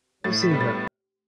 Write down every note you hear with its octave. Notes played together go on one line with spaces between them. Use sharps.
A2 A6
B6
G3 B3
A6